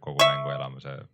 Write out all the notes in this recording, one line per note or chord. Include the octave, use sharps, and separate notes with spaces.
E5 C#6